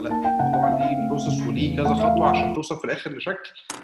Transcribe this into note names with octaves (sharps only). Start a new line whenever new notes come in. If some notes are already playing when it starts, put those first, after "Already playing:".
Already playing: D#4
A#3 A5
G5
C#3 F#5
F#5
F5
C4 E5
F5
A3
C#3
E2
A3 F#5
E5
F5
F3
F#5
F#5